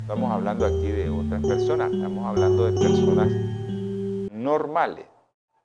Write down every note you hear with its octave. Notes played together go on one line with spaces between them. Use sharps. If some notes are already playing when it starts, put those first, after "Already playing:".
Already playing: A2
F#3 A3
E2 G4
D3 A3
G4
A2 F#4
G3
G2 F#4
F#4
D3 F#3 A3 G4
A2
G3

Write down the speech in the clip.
estamos hablando aquí de otras personas, estamos hablando de personas normales.